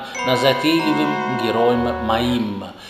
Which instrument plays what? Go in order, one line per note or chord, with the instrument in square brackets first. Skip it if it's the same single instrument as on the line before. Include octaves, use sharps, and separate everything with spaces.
[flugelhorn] B3 [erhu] C5 [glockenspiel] B5 C#7
[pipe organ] G#3 A3 [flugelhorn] F#4 [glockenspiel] A#5
[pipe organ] D#2 C#5